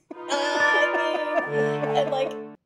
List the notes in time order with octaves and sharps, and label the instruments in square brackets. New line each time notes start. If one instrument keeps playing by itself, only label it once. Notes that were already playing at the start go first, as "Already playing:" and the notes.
[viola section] D#4 F4 B4
[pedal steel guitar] A#4 D5
[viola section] D3 A3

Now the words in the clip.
i mean and like